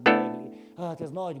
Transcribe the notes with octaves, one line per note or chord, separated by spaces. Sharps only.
A3 B3 D4 E4 A4